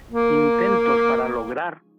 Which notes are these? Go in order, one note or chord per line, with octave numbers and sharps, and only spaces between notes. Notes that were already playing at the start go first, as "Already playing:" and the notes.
A#3